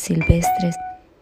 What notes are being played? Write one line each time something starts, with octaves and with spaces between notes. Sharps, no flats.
D7
F#5